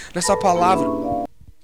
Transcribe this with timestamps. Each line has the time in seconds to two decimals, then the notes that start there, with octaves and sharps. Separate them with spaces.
0.23 G#2 A4 B4 A5 B5 A#6
0.55 A#3 E4 G4 G#4
0.71 C#4 D4 B4 E5 B5
0.86 C#6
1.02 D5 F5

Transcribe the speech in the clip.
nessa palavra.